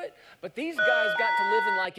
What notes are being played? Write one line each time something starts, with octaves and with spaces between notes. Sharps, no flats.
D#5 F#6
A#5 B6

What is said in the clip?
it. But these guys got to live in like